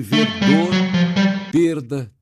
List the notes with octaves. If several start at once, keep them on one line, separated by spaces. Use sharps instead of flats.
A3
G3
F#3
F3
G3